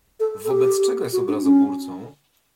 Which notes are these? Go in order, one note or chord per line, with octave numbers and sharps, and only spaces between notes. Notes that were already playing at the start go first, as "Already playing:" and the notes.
A4
A4
G4
F#4
D4
C#4